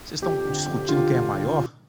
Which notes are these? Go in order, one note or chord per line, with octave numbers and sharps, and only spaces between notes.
F2 G4
D3
F2
D3 F4
F2
D3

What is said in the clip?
Vocês estão discutindo quem é maior?